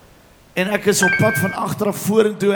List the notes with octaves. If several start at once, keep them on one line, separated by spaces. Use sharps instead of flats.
G6
D7
C#7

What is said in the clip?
En ek is op pad van agter af vorentoe.